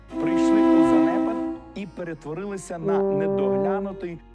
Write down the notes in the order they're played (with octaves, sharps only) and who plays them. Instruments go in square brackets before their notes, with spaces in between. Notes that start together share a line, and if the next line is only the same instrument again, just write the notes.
[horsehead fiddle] C4 E4
[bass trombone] G3